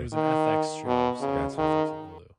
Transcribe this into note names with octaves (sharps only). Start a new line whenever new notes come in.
D#3
B2
C#3
D#3